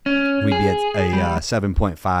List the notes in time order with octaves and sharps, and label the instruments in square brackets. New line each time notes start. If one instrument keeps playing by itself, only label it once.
[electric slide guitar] C#4
G#4
G3